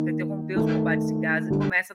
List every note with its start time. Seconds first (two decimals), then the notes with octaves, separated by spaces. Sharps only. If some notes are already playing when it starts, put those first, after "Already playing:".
Already playing: D#3 A#3 D#4
0.55 D#3 A3 D#4
1.50 D3 G3